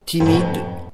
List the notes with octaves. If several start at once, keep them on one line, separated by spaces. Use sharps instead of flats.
F2
G#2
B2
F2